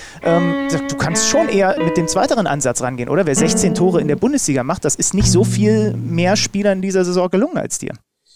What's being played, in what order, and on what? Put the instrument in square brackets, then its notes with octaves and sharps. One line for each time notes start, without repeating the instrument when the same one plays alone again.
[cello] C#4
A3
[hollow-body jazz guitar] D#4 B4
F#3 A3 A#3
[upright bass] A#2 F#3